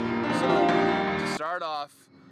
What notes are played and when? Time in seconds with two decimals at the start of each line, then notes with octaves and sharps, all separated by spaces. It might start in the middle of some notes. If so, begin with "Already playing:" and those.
Already playing: A#1 G2 A#2 D#4 G4
0.10 A#2
0.24 D4
0.30 F3 C4 D#4
0.43 G4
0.49 F3 D4 F4
0.69 A#1 D#4 G4
0.88 G3
1.07 D#2